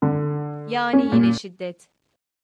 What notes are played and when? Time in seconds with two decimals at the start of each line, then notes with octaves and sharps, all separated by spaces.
0.02 D3
0.93 C#4
1.12 A#2